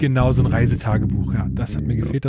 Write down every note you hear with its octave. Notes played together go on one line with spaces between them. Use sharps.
G1 D2
E1 F#2 D3
C2 F#2
D2 G#2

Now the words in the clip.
Genau, so ein Reisetagebuch, ja. Das hat mir gefehlt, ja.